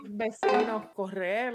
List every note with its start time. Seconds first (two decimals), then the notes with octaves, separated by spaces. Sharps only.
0.43 G4
0.49 C5
0.54 B3
0.60 E4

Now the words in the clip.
tus vecinos correr.